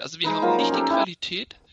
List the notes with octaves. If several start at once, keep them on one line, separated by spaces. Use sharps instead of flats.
G#3 D#4 B4
F3 F#3 A#3 F4
C#4
G4 A4 A#5
E4 G5